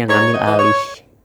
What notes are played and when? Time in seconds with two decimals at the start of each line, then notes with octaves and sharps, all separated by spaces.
0.08 G#2 C#5
0.34 D#5
0.46 E3
0.58 C#5